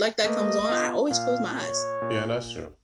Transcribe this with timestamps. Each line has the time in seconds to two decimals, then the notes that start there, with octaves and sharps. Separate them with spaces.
0.24 A3 A#3 B4 D#5
0.69 B3 F4
1.11 A#2 F5
1.60 C#5
2.02 A#2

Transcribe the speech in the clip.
like that comes on? I always close my eyes. Yeah, that's true.